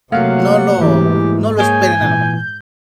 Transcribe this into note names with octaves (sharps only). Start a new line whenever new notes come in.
C3 F#3 A3 A#3 F#4 F5 F#5
G#2 E3 G4
A#3 G#4 C#5 G#5 G6
A#2 E3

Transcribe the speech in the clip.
No lo, no lo esperen a lo mejor.